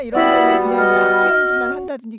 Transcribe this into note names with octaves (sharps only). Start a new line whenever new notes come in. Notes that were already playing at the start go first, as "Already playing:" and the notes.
G3 B3 E4 F#4 D5 E6
D#5 F6